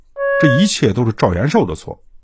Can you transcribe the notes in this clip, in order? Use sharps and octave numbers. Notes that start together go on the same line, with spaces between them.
C#5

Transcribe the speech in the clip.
：“这一切都是赵延寿的错。”